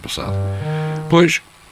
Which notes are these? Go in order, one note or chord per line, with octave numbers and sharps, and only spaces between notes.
G2
D#3